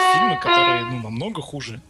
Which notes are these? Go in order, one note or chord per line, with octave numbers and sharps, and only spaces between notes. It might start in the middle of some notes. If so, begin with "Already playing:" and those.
Already playing: F#4
F4